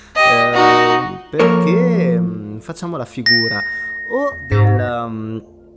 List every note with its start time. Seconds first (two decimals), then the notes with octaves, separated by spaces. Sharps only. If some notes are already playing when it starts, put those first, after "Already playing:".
0.16 G4 D#5
0.54 D#4 F#4
1.39 F3 A#3 A4 A#4 C#5
3.26 A#6
4.52 G#2